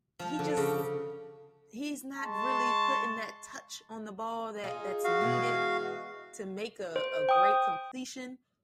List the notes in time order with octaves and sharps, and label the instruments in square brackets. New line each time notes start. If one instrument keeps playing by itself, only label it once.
[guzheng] F3
D3
C#3
[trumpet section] G#3 C6 C#6 [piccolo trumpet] A5
[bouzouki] D#4 F4 G#4
[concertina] F#4 F5
[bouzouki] B2 E3 G#3
[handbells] C5
G5 D#6